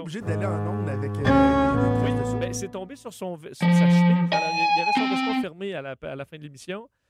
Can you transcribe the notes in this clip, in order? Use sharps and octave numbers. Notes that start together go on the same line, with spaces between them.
G#2
D2 C#4
A1 B3
F3
G#5
C4